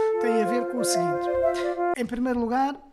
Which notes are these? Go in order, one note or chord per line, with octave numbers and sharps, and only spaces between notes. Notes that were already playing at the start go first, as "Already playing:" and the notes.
Already playing: A4
F4
C5
F4 D5
E5
C5
D5
F4 E5
D5
F4